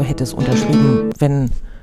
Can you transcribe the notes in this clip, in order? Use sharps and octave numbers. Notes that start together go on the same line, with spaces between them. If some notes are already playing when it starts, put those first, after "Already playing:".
Already playing: G#2 E3
E2 D3 B3
A3
G#3
A3